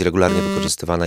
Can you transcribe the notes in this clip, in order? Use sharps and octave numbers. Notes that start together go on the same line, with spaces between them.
G3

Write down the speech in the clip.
regularnie wykorzystywana